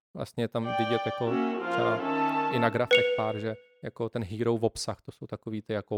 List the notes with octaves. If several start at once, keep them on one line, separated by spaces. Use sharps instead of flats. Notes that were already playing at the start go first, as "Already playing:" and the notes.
D5 G5
A#3 C#4 F#4 E5
F3 F4 A#4 F5
D#3 C#4 E5 A5
B4 C#7 F7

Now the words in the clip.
vlastně tam vidět jako třeba i na grafech pár, že jako ten hero v obsah, to jsou takový ty jako